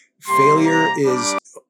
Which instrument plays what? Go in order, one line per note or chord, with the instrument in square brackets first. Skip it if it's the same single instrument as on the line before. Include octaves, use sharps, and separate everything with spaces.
[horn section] C3 G3 A#3 G4 [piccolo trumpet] C6
[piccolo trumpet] A#5
[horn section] G3 D4 G4 A#4 D5 [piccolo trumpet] D6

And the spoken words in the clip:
Failure is